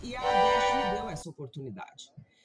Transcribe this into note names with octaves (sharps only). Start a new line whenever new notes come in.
B4 D5 F#5 G5 A#5